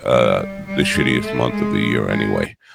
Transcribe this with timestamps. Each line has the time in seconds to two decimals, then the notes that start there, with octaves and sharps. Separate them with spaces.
0.10 G3
0.66 G3
0.94 G#3
1.23 A3
1.51 G#3
2.08 G#3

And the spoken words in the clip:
uh, the shittiest month of the year anyway.